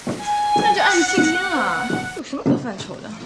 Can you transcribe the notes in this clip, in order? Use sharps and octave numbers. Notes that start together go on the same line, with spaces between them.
G#5
F#5
F#5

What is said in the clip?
那就按静音啊，有什么可犯愁的？